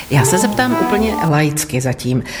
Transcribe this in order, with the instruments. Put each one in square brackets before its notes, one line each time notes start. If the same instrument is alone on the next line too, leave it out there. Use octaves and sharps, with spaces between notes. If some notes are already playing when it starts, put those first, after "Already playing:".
[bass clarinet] C3
A4
G#3
A#2
E4
B3
D2
D4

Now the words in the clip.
Já se zeptám úplně laicky zatím.